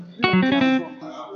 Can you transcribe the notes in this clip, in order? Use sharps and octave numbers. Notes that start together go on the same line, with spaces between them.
F#4
F#3
C4
C#4
C4